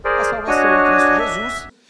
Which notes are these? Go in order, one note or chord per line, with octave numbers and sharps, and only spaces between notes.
G#4 A#4 C5 D5
D4 F#4 C#5 D#5 G#5
E5